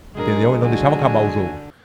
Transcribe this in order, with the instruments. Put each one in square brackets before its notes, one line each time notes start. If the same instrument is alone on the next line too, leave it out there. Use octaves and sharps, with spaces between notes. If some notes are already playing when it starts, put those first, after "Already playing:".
[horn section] F#3 G#3 [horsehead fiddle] D4 A#4 [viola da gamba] G#4
[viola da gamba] D3 [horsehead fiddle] F#4 G#5